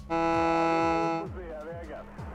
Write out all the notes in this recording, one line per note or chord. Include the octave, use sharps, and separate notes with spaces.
E3